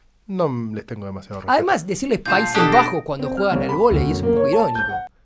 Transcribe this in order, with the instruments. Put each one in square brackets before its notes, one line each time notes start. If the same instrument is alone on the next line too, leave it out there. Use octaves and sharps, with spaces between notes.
[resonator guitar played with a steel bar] A#2 F4 A5 [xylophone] G6
[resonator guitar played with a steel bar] B2 [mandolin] D4 G4 A4 [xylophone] D#6
[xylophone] A#6 D7
[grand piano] C4
F6
C2
B5
D2
F#2
A#3
C#5
A5
G6
F#5